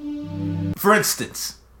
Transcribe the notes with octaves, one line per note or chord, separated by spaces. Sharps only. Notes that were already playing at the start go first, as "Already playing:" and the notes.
Already playing: D4
G2 E3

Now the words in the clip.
For instance,